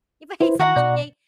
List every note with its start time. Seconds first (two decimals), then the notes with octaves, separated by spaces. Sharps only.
0.41 E4 B4 C5
0.59 D#3 F#4 F#5 A#5
0.76 B2 D5